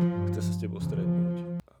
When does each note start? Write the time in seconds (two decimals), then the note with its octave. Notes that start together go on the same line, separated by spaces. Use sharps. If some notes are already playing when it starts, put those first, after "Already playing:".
Already playing: F3
0.13 G2
0.77 E2 C#3 F3